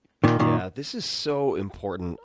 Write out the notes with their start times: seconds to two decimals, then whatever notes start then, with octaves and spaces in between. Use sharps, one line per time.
0.24 A#2 D#3
0.40 A#2 D#3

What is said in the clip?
Yeah, this is so important.